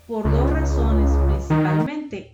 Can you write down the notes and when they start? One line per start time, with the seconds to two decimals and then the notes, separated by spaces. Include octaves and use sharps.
0.25 C#2
1.50 D#3